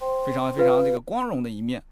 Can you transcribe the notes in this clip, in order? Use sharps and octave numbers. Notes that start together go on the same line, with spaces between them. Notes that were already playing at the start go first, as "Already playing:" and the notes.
Already playing: C5 G5 C6
F4 B4 F5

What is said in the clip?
非常非常这个光荣的一面。